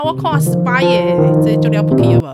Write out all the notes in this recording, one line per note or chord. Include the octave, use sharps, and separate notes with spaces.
C3
C#3
D#3
F3
F3
D#3
C3
A#2